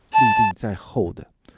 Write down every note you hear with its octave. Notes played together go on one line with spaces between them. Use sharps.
A5